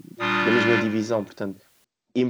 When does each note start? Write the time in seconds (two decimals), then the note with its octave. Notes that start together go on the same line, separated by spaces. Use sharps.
0.19 A#2 G3 D4 F4 D#6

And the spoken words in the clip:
da mesma divisão. Portanto,